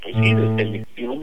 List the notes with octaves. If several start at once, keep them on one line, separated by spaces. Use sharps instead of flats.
A2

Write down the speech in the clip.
pues sí de selección